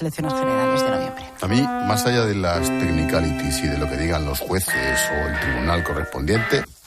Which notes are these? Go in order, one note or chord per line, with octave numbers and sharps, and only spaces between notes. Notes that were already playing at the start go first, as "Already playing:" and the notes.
C4
B3
C3 E5 G5
E3 G3 D#5 A5
D#4 F#4 A#4 D5
G3 A3 G#4 E5